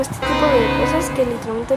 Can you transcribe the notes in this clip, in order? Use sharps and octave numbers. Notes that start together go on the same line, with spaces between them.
C2 C#3 B3 C4 D#4 B4 C5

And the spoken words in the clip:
este tipo de cosas que literalmente